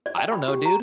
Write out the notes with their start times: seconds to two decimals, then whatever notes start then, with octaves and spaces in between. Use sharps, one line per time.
0.06 D5
0.18 G5
0.32 B5
0.48 G4
0.65 A#5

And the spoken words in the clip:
I don't know, dude.